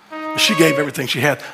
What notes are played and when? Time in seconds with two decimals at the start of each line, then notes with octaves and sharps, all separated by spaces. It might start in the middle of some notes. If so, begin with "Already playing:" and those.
0.12 D#4
0.47 C#5